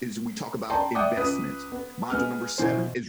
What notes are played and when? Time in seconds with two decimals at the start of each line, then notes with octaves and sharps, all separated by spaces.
0.70 D5 G5 A5 A#5 C6
0.95 D5 E5 F#5 G5 D6 D#6
1.17 C#2 B4 D#6
1.72 B3
2.10 G#3 B3 F6
2.58 B2 E3 C5